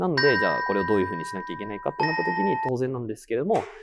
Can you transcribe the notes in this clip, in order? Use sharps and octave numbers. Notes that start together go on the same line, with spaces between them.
B5 G6 A#6
A5 A#6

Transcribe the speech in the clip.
なので、じゃあこれをどういうふうにしなきゃいけないかってなった時に当然なんですけれども、